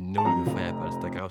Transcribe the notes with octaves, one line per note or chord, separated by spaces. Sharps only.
A5
F2 A#5
F1